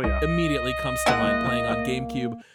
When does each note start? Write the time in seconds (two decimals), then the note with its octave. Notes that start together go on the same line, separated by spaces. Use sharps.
0.04 C2 D#5
1.06 G#3 A#3 E4 F#5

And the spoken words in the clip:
yeah, immediately comes to mind playing on GameCube.